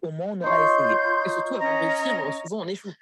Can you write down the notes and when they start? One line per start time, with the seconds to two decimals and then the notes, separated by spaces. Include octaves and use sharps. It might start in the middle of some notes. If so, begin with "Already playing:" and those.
0.44 D#4 F4 C#5 C6 G6
1.60 C#4 D#5 A#5